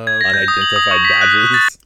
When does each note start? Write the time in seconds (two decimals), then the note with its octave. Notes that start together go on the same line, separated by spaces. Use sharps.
0.07 G#6
0.21 A#6
0.34 G6
0.48 D#6
0.61 F#7
0.76 D#6
0.91 C#6
1.05 B6
1.21 F#6
1.35 B6
1.54 A6